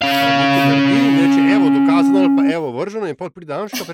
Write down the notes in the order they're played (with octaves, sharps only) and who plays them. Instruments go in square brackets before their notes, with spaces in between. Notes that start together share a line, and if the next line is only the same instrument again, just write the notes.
[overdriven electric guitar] C#4 F5